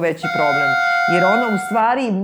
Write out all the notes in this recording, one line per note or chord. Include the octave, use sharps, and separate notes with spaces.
F5 F#5